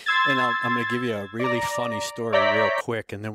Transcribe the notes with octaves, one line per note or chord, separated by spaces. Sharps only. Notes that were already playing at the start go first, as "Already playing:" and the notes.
C6 E6 G#6 A6
D5 A#5
C#5 D5 E5 A#5 G6 B6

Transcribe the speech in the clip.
and I'll, I'm going to give you a really funny story real quick, and then